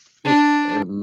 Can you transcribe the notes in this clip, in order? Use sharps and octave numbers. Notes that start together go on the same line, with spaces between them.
D4